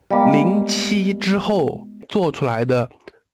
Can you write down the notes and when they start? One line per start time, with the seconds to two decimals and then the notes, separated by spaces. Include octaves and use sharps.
0.11 G3 G#3 A#3 B3 D#5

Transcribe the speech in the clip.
零七之后做出来的